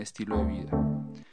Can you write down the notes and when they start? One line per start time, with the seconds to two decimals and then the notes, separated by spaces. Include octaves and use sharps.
0.31 D2 D3 A3 C4
0.72 D2 D3 A3 C4